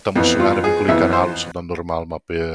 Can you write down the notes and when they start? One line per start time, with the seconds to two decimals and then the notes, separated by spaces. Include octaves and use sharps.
0.16 F2 E3 B3
0.40 F4
0.64 G#4
0.88 F2 E3 B3 E5
1.13 C5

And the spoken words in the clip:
tam už jsou, já nevím, kolik kanálů, jsou tam normál mapy,